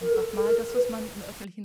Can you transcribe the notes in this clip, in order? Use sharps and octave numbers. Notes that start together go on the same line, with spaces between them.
A#4
A4
A4
A#4
B4